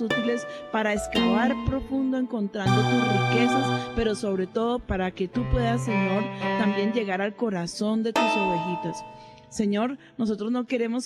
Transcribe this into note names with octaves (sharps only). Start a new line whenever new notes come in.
D5
A#1 E5 F#5
A#3 A#4 A#5 C6 D#7
B2 G5 D6
C3
G3
G3
A3 D#4 A4